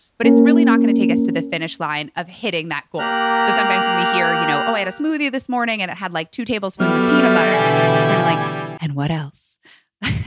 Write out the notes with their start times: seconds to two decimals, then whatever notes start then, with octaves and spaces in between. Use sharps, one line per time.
0.24 A#3 C#4 A#4
2.99 A#3 G4 A#5 F6 F#6
6.80 F#3 G3 A3 B3 E4 F6
7.53 B2 D3 E3 G#5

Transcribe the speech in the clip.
but it's really not going to take us to the finish line of hitting that goal. So sometimes when we hear, you know, oh, I had a smoothie this morning and it had like two tablespoons of peanut butter, we're kind of like, and what else?